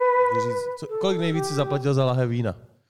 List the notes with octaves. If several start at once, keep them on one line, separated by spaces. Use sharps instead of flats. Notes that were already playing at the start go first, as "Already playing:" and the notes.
Already playing: B4
A4
G4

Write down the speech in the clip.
říct, co, kolik nejvíc si zaplatil za lahev vína?